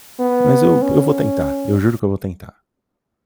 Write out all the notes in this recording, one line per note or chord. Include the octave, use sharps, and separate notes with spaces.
B3
C#4